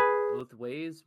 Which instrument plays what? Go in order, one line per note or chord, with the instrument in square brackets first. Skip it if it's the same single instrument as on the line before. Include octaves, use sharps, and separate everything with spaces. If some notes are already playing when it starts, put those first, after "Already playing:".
Already playing: [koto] G#4 B4